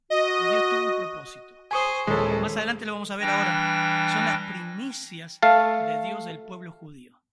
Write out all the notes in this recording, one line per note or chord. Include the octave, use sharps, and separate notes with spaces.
F#4 D#5
G#4 C5 G#5 C#6 D#6
D#1 G#3 E4 A4 C#5 D#5
E3 G3 D4 G5 A#6
A3 F5 A5